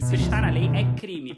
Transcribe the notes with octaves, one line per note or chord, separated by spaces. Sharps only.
B2
C#2 F3
B2
E3
B2
B2 D#3